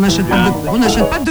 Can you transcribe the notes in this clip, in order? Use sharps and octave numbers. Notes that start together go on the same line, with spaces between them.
E2 A2
G1 D5 F#5 A#5 B5
D#2
C#5 D#5 F#5 B5
A2 G#3 A4 F5 F#5 F7
D#4 G#4 B4 C#5 D5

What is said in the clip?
n'achète pas, de, pas de